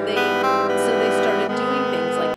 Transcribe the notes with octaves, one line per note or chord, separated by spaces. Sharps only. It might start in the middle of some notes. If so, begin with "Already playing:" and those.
Already playing: G#2 E3 G3
B3
C4
B3
G#2 D#3 G#3 B3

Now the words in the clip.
they so they started doing things like